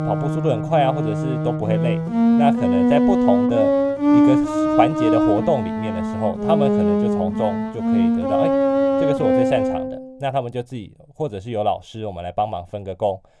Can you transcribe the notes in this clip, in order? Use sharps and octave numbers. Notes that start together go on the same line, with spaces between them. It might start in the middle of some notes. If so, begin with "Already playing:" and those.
Already playing: D#3
D#3
E3
A#3
B3
C#4
D4
D#4
D#4
A3
G#3
A3
A#3
C#4
C4